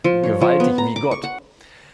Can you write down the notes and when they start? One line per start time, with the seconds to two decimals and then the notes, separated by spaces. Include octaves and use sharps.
0.04 F3
0.23 C#5
0.41 F3
0.60 B3
0.78 A#5
0.96 D6
1.11 C#6
1.24 F#5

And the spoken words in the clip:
Gewaltig wie Gott.